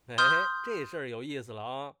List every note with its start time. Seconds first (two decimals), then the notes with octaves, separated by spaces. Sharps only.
0.18 C6 D#6 F6 G6